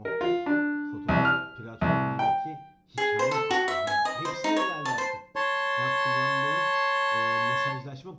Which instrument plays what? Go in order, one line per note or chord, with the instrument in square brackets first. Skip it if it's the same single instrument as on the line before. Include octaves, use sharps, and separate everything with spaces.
[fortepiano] A#4
F4
D4
C2
F6
C2
G5
[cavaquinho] G#4
C5
A4
F#4
E5
G#5
D#5
C5
D#4
C#5
A5
C5
[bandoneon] C#5 A5 C6